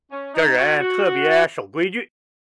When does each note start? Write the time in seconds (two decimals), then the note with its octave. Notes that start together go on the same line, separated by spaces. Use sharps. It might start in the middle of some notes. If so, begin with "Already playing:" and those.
0.10 C#4
0.34 D#4
0.57 F#4
0.80 F#4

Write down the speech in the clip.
这人特别守规矩，